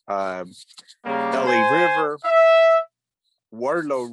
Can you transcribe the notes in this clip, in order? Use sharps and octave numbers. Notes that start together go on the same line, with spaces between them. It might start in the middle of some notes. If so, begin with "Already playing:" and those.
C#3 G3 A#3
C5 G#5
E5